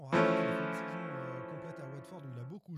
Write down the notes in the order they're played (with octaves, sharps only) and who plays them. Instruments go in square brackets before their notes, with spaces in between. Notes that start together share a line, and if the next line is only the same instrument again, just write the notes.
[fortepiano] E3 F3 A3 C#4